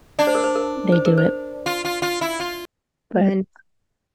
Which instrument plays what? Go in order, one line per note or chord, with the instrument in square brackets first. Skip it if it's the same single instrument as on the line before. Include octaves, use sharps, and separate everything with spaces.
[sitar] D4 [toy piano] D5
[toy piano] C5
A#4
C5
A#4
C5
A#4
C5
[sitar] F4
F4
F4
E4
F4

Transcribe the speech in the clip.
they do it. But and